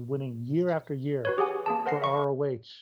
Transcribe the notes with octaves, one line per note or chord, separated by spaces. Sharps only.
F#4 B4 C#5
G4 G#4 F#5 G#5
A#3 G#4 A5
A#4 C5 F#5 A#6 C7
E5 C#6 C#7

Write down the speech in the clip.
winning year after year for ROH